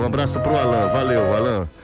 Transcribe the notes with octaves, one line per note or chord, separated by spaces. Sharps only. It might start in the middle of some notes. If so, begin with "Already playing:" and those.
Already playing: F#1 F#2 C#3
D#5
F5
D#5
F5
D#5
D#5
C#5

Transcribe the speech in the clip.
Um abraço pro Alan. Valeu, Alan.